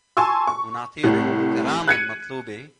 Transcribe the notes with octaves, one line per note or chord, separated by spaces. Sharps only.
G#5 A5 C6 C#6 E6
C#6
C2 A2
F#6 G#6 C#7 D#7